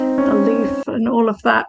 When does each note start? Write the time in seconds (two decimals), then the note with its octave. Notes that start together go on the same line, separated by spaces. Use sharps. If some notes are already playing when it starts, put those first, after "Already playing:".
Already playing: C4 D#4
0.18 C#4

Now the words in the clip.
aloof, and all of that.